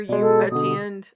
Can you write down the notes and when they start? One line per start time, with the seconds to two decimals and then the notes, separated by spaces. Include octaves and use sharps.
0.09 B2 G#3 D5
0.21 A4
0.52 B2 D3 D#6